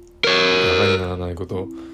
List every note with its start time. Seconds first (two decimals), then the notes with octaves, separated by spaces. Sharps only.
0.24 A#4 C#5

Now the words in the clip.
バカにならないこと